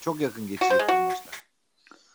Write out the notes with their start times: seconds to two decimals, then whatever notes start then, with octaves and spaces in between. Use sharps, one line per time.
0.61 F#4
0.70 C5
0.79 G#3
0.88 F#4